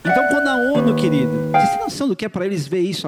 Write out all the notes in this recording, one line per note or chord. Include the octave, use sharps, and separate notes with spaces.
D5 E5 F#5 F#6
D#2 B4
G#4 F5 G5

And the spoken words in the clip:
Então, quando a ONU, querido, vocês têm noção do que é para eles ver isso